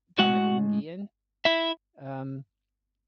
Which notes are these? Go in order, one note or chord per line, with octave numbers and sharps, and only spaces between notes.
A2 G#3 F#4 F#5
E4 E5